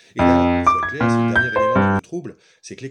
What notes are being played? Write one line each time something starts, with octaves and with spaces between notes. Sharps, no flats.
F2
D6
G#6
A#2
G6
C5
G2